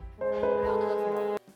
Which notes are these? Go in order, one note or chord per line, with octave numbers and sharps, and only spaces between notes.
G#3 C5
B4
A4